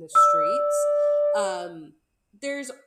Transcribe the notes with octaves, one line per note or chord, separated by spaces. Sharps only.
D5 E6